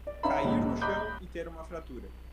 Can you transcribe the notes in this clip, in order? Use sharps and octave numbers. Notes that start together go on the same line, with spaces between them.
D5
C#4 D#4 E5 F5 A#5 B5
D#1 A#1 G#2
D#5 A#5 B5 D6 F#6 G6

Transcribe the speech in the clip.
cair no chão e ter uma fratura.